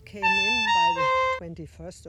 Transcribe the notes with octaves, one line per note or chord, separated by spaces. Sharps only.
A5
A#5
C5